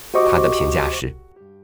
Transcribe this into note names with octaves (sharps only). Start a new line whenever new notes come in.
F#4 G4 C5 D#5 C#6 D6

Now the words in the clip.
他的评价是：